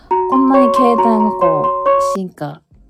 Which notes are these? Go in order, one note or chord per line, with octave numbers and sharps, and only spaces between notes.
F#4 A#5
C6
C#5 C#6
C6
F#4 A#5
A#5
C#5 C6
C6
C#5 C#6